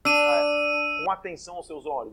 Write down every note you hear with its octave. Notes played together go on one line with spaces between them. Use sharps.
D4 E6 D#7